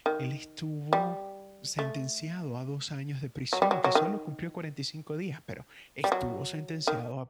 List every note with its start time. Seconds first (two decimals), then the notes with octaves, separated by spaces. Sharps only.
0.06 D#3
0.93 G3
1.79 A3
3.53 F#3
3.62 G3
3.71 F#3
3.84 F#3
3.95 D#3
6.04 G3
6.12 F#3
6.87 D#3